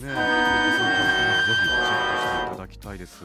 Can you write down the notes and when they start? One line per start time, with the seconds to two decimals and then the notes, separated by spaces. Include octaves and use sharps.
0.14 B3 D#4 G6
0.78 F#2 D#3 F#4
1.67 G1 D#2 B2